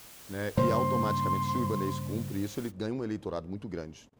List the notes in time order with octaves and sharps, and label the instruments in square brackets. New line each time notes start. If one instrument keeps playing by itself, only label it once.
[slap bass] G2 C#3 A#3 [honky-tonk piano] C5 [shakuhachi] C6